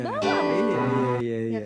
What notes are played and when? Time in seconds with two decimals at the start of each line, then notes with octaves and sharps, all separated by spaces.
0.22 A3 D4 G4 B4
0.74 B2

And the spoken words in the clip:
dibawa sama Iya, dia iya, iya, ya iya.